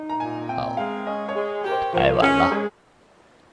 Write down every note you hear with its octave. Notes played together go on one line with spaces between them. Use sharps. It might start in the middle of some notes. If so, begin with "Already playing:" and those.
Already playing: D#4
A#5
A#2 G#5
C4 G5
G#3 F5
C#4 D#5
C#5
G#3
G4 A#4
C5
F3 A#4
C#4 G#4
G#3 G#4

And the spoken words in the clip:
：“好，太晚了。